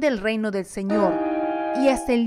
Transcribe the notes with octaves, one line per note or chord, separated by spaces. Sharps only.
D#4 E4 G4 D#5 F5 G5 G#5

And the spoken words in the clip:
del reino del Señor, y hasta el